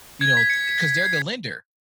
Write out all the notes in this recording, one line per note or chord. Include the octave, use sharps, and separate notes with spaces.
G#6
B6
C#7
C7